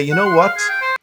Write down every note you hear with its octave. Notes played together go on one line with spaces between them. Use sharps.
F#5
C6
F5
G#4
G5
C5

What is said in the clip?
you know what?